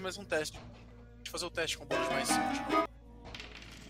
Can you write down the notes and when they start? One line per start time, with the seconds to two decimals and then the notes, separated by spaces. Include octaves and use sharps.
1.91 E4 F#4 C5 D#5
2.10 A#3 F5
2.29 G#3 B3 D#4 D5 F#5 G5
2.50 C#4
2.69 D#4 E4 G4 G#4 D#5 F#5